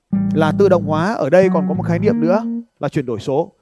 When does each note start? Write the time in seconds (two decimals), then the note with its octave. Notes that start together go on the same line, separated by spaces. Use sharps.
0.13 A1 G3
1.43 F#3
1.75 A1
2.09 A#3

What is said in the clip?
là tự động hóa, ở đây còn có một khái niệm nữa là chuyển đổi số.